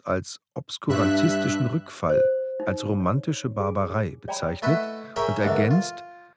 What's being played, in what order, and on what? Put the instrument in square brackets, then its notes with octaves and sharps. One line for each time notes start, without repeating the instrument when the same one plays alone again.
[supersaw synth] G2 E5 F#6
[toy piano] C5
D#4
C#5
G#4 G#5
C#5 D5 G5 G#5 A#5 B5
[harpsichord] A3 E4 B4 D#5 E5 F#5
G#4 A#4 C#5 E5 G5 G#5
C#2 F#2 D3 E3
F4